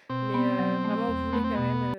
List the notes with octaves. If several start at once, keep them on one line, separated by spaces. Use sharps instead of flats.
B2 C4
B3
F#3
A3
E2
A3 B3
C4
B2 B3